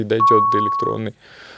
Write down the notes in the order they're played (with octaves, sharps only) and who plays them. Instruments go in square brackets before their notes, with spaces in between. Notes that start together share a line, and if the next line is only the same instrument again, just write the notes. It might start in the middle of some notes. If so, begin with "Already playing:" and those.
[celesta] C#6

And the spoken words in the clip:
и дойдет до электронной.